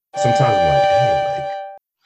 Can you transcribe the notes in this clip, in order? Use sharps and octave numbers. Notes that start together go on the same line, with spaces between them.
D5 G5